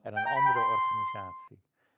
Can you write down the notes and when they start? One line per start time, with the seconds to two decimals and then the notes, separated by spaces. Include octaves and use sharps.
0.16 G5
0.26 A#5
0.36 B5
0.46 G5
0.56 C6